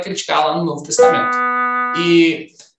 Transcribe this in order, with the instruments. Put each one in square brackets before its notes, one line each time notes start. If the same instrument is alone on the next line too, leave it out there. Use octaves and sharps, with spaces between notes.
[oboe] B3 [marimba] B4 G5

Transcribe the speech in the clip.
criticar lá no Novo Testamento. E